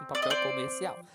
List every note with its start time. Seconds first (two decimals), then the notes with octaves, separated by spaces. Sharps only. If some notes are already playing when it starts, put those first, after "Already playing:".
Already playing: C4
0.15 D5
0.22 D#5
0.30 C5 D5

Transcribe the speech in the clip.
no papel comercial.